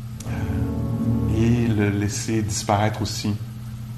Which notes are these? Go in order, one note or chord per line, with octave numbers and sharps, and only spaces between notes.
A#1 D#2 A2 A3 A#3 C#4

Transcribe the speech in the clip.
et le laisser disparaître aussi.